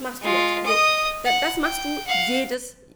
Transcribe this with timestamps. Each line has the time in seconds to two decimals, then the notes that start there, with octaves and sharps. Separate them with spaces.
0.22 G#3 F4
0.65 D#5 D#6
1.26 F#5
1.62 G5
2.07 F5 F#5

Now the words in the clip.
machst du jetzt. So, da, das machst du jedes,